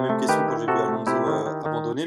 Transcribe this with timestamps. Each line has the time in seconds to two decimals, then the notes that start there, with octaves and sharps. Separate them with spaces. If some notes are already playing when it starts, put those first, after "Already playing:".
Already playing: C3
0.09 A3
0.29 D#3 G4 B4
0.48 E4
0.68 C3 F#4 A4
0.88 A3
1.07 C3 E4 G4
1.27 D#3
1.46 D#3
1.66 D#3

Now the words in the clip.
même question quand j'ai vu Alonso euh, abandonner,